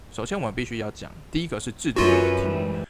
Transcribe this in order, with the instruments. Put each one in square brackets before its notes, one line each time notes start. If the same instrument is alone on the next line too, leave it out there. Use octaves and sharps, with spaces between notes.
[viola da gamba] F#2 C#4 B4 [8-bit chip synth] F4 F#4
[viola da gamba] G#2 E3 G3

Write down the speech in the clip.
首先，我们必须要讲，第一个是制度的问题。